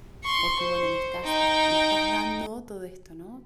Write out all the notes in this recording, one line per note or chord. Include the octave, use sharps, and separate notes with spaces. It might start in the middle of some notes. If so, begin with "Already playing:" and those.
C6 C#6
C5
D#4 G5